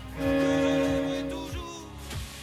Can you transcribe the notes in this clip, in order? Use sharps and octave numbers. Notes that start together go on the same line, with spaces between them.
D#3 C#4